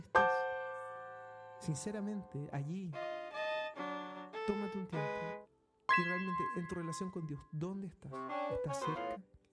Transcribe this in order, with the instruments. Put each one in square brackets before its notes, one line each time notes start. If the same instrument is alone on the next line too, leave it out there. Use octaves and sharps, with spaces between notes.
[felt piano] C5 F#5 A5 D6 G6
[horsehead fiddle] F4 D#5
D#5 A5
F#3 D4
A4
G#3 B4
[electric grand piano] C6 G#6 B6 E7
[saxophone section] C3 [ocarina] C#6
[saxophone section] C#4 D4 [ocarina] G5
[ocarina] B4
[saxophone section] C#4 [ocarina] G#5
[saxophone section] B3 F#4 C5 [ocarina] C#6
[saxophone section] A2 B3 F4 [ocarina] C#5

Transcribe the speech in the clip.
estás? Sinceramente, allí, tómate un tiempo y realmente en tu relación con Dios, ¿dónde estás? ¿Estás cerca?